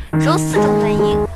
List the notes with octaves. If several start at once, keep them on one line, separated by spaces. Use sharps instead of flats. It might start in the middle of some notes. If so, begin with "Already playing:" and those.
D#3
G#3
G#3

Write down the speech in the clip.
只有四种原因：